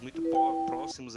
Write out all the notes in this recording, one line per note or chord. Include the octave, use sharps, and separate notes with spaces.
E4
B4
G5